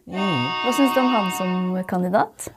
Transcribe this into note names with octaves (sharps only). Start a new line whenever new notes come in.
D#4 F#4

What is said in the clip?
Mm. Hva syns du om han som kandidat?